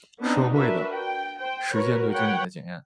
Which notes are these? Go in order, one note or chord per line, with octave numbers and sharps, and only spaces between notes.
B3 C4 D4 D#4
D4 F#4 A#4 B4 E5
G5
C5 G5
F#4 A#4 B4 C#5
B4 C#5 F#5 G5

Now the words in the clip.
社会的实践对真理的检验。